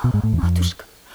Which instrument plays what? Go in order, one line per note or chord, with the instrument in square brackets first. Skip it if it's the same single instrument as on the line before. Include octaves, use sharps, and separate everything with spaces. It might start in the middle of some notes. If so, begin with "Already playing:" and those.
[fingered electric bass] B2
G#2
A2
E2
F2